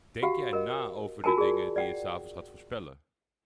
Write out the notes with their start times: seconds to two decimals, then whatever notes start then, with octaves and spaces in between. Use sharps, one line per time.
0.22 F#4 G4 F5 F#5
0.53 A#4 D#5
1.24 F4 F#4 A#4 G#5 A5
1.38 G#4 D5
1.76 D5 F#5 G5